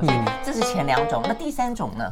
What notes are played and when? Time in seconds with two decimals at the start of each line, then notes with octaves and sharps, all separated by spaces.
0.08 C#4
0.27 C4
0.62 B3
0.97 A#3
1.24 C#4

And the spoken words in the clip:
所以这是前两种，那第三种呢？